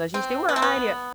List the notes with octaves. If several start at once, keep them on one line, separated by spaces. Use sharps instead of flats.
C4
B3
A3
B3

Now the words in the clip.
A gente tem uma área